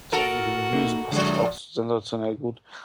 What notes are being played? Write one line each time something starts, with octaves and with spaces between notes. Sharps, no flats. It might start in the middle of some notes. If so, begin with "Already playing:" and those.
F#4 A4 A#4
A#3 D#4 E4
A2 D3 F3 G#3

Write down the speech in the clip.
Zum Gemüse passt das auch sensationell gut.